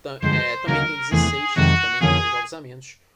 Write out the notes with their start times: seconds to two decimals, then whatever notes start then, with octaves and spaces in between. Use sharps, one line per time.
0.22 G2 D3 F3 G#3 C5
0.66 D2 C#3 F#3 A#3 D#4 A#4
1.11 E2 C3 E3 A3 D4 G#4
1.56 F2 C3 D#3 G#3 C4 F#4
2.01 F2 D3 F3 A#3 C#4 G#4